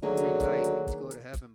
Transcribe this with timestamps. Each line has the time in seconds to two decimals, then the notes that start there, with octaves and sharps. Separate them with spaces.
0.02 D2 D#3 F#3 A#3 G#4